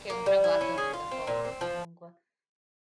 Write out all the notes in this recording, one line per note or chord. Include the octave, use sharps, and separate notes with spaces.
A#3
G3
E4
C#4
G#4
F4
C4
A#2
C4
F3